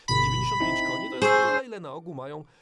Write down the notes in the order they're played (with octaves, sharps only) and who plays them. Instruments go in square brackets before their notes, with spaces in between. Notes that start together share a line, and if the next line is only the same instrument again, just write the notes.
[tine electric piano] G1 B2 B6 [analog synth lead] B5
[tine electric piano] C4 D#4 E4
[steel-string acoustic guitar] G#4 [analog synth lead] C5 [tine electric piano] G#5 C#6 E6